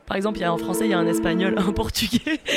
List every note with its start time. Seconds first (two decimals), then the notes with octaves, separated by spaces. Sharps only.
0.20 A3 E4 A#4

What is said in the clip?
Par exemple, il y a un français, il y a un espagnol, un portugais.